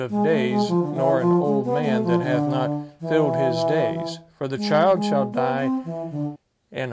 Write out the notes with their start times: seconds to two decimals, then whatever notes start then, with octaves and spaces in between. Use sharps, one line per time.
0.09 G#3
0.29 A3
0.48 G#3
0.68 F3
0.83 D3
0.94 E3
1.19 F3
1.45 G#3
1.64 B3
1.84 A3
2.03 F3
2.22 D3
3.00 E3
4.55 G#3
4.90 F3
4.94 G#3
5.33 B3
5.59 C4
5.84 E3
6.10 D3